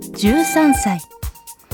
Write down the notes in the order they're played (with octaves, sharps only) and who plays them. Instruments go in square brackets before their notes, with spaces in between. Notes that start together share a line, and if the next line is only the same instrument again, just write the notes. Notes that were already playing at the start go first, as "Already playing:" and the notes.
[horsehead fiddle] G5